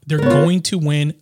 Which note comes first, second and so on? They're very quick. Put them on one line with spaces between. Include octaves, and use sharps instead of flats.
A#4 B3 C#5 F4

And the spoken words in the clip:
They're going to win.